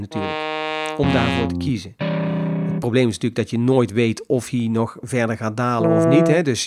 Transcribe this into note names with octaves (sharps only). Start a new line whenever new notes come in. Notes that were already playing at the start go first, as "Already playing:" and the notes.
D#3
F2 C#3
E3 G3 C#4 D5
E3